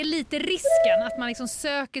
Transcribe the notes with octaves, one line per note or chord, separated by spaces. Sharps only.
C#5
E5